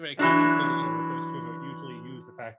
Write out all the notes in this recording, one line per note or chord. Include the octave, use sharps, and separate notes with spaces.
E3 F#3 D4